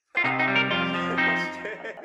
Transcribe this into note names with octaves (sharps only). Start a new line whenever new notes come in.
F4
C3 D#4
D#4
G3
A#4
F2 F4
F3
C4 D#4